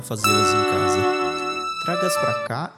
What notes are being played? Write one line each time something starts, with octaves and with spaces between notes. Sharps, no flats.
D4 F#4 E6
D5